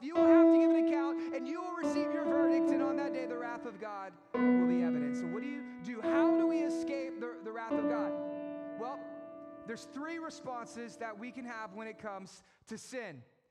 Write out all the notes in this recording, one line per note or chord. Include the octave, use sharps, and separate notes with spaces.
E4
D4
E4
D4
B3
E4
D4